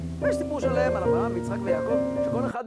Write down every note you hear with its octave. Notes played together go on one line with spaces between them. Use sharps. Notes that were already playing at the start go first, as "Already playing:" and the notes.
Already playing: E2 C3
C3 D5
E2 C5
D5
C5
A#2 A#4
A#2
C5
C4 D5
D5
A#2